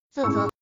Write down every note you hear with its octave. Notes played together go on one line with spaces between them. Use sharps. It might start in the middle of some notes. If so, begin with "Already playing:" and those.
A2 G#3 C#4 C#6 E6